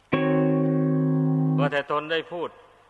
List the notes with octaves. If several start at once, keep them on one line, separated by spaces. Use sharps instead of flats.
D#3 C4 F#4 C#5 C#6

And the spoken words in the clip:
ว่าแต่ตนได้พูด